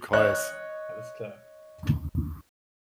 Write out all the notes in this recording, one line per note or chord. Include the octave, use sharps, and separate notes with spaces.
C#5 D#5 F#6